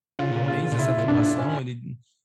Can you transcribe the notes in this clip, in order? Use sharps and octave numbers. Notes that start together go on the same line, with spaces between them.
C#3 F4
A#2
C#3
F4
A#2
C#3 E4
A#2
G2 D4
A2
C#4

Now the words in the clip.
fez essa afirmação, ele